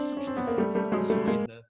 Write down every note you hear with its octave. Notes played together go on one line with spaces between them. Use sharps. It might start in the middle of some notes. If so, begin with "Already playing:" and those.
Already playing: C4 D4
C#4
C4
B3
A#3
G3 A3
G3 A3
F#3 G#3
G3 A3
G#3 A#3